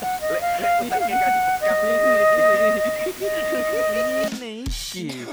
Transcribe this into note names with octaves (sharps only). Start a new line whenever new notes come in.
F#5
D#5
F5
F5
F#5
F5
F#5
D#5
D#5